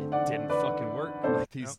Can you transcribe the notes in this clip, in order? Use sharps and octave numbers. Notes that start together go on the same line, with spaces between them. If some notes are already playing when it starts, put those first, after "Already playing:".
Already playing: D3 A3 C4
D5 F#5
B4 D5
B2 A3 D4 A4 C5